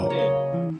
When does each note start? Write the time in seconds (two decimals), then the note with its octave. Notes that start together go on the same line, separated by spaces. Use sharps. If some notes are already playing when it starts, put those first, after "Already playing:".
Already playing: F#3 A#3
0.09 C#3 C#5
0.19 D#5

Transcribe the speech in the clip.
私はね、うん。